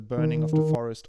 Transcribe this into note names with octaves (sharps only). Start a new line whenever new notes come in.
D#3
D#3